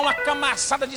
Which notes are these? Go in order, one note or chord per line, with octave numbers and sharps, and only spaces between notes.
A#5
E5
B4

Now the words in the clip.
uma camaçada de